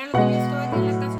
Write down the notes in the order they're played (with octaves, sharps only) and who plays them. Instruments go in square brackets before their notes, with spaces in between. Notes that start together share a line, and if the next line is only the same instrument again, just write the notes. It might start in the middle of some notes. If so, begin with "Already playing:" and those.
[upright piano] B2 G#3 F#5
A2 F#3